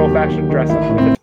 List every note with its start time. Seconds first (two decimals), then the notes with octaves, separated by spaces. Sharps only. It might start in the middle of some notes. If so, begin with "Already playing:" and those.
Already playing: D#2 D#3 F#3 G4
0.11 D#2
0.30 D#2
0.50 D#3
0.69 A1 E4
0.89 A2
0.98 C4